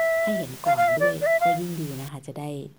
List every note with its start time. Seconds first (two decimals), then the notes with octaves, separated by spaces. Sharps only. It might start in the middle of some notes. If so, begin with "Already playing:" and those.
Already playing: E5
0.66 F5
0.77 F5
0.88 E5
1.00 D5
1.21 D5
1.26 E5
1.41 F5